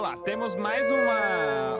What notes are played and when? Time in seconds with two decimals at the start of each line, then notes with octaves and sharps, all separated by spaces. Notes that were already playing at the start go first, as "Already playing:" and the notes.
Already playing: F3
0.24 A#2 C5
0.65 A#2 C#5
1.07 A3
1.48 F#3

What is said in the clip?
lá. Temos mais uma,